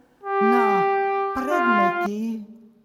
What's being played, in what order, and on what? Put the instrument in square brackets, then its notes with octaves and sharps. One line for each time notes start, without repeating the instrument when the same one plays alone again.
[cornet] G4
F4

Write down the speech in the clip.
na predmety,